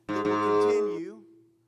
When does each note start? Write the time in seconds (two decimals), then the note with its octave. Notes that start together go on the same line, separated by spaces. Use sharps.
0.09 G#2
0.25 G#2